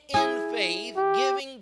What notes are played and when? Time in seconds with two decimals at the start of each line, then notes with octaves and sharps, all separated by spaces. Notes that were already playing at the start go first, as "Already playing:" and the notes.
0.14 E4 G#4
0.97 G4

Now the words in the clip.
in faith, giving